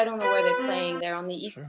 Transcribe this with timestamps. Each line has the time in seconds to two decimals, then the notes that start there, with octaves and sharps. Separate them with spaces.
0.20 B4
0.57 C4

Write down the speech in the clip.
I don't know where they're playing. They're on the East sure.